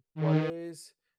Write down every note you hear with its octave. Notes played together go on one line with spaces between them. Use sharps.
D#3